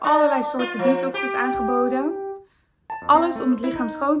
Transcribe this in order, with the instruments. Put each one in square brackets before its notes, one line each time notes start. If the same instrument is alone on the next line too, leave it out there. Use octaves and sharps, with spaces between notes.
[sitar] D4
F4
F3
G4
[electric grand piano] A5
F2
C4
A3
C5
E4
D#4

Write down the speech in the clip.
allerlei soorten detoxes aangeboden. Alles om het lichaam schoon